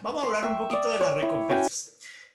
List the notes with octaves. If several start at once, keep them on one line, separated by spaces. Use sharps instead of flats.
C6
E5 G5 C#6
D5 D#6
C#5
E4
C#4 F#4 G5 G#5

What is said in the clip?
Vamos a hablar un poquito de las recompensas.